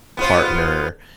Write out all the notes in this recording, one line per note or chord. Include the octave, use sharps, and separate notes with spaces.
B3 F4 C5